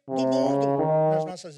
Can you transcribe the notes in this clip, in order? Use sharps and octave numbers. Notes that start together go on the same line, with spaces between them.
C3
C#3
D#3